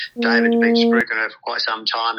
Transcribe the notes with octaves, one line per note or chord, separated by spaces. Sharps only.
A#3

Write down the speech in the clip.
David had been spruiking her for quite some time.